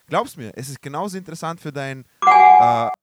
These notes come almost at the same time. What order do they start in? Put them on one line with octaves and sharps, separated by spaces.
D6 F#5 G#5